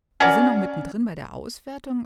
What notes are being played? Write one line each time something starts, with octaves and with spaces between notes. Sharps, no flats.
C#4 F#4 A#4 D5